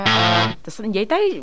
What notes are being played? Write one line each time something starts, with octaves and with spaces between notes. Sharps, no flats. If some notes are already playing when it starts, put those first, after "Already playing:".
A2